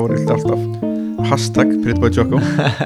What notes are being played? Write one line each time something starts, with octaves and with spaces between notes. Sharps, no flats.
D#3 A3 C5
A4
A2 F4
A3 D#4
A2 F4
A3 D#4
F2 D4
C4
D3 F3
D4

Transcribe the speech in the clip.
er alltaf, alltaf hashtag Pretty Boy Choco.